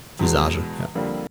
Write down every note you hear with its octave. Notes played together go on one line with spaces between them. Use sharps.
E2 B2 G#3
F2 D3 G3 A#3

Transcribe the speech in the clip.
Visage. Ja.